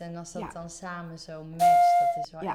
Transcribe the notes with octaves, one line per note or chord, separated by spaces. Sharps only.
F5